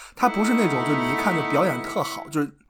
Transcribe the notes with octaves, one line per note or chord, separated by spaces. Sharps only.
A3 B3 D#4 E4 F#5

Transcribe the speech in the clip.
他不是那种就你一看就表演特好，就是